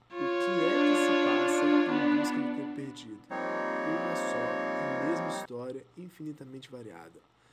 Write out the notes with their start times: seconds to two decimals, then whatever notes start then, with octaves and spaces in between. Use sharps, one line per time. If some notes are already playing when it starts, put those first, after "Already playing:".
0.14 F4 C#5
0.56 D4
1.89 B3
3.31 F3 G3 A#3 C4 D#4 C#5